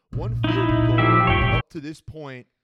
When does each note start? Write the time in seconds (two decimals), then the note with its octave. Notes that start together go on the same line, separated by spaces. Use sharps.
0.13 A#1
0.44 D#4 E4
0.69 A#2 D#3
0.98 F3 G4 E5
1.27 D2 G2 C#5 G5
1.42 A#2 D#3